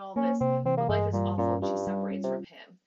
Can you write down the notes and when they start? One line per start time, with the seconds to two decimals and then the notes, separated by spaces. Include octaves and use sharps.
0.16 A#3 C#4
0.41 C3 C4
0.65 E3 C4
0.78 A#3
0.89 G2 G#3
1.13 A#2 G3
1.38 A#2 C#4
1.62 G2 F4
1.87 G3
2.11 C#4
2.24 C3